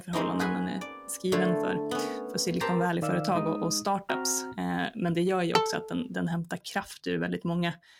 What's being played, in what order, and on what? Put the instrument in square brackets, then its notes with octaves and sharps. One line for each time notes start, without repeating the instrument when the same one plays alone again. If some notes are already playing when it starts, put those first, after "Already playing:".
[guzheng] G#3 C4 C#4 D#4
F#4 G#4 B4 G#5
D5
D3 A3 E4 A4 C5 C#5
B3 C#4
C4 G4 A#4 C5 A5 A#5
[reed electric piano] D#3 D5 F5 E6
G#3 D#4 D#6
C4 F#4 A#5 F6
[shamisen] A4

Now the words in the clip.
förhållanden. Den är skriven för, för Silicon Valley-företag och, och startups. Eh, men det gör ju också att den, den hämtar kraft ur väldigt många